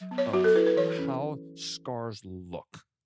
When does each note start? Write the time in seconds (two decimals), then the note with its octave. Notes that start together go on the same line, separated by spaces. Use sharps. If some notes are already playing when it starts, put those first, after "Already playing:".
Already playing: F#3
0.11 B3
0.18 C#5
0.33 F#3 F#4
0.44 A4
0.55 E4 B4
0.67 B4
0.77 E3 C#5
0.99 C#4